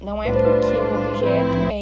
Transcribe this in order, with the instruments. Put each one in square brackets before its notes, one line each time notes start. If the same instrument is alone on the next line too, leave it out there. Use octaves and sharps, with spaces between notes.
[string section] A2 G3 D4 F4 [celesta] B4
[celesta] C5
B4
[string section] A2 F3 C4 E4 [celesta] B4